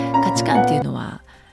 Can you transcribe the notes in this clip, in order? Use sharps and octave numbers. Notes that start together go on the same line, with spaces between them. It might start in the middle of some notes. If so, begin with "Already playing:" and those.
Already playing: A#2 C#4 B5
C#4 A#5
A#2
G#5
B3 F#5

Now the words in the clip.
価値観っていうのは